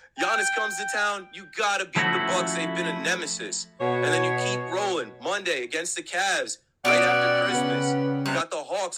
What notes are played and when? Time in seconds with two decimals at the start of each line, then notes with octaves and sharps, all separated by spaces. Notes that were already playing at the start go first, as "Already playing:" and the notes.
0.19 G5
1.96 F3 A3 C#4 E4 F#4
3.81 B2 C#5
6.85 B2 B3 C#4 D5 F#5 G5 E6
7.54 C#3 B4
8.26 C3 G3 F#6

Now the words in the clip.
Giannis comes to town, you gotta beat the Bucks. They've been a nemesis. And then you keep rolling Monday against the Cavs right after Christmas. You got the Hawks.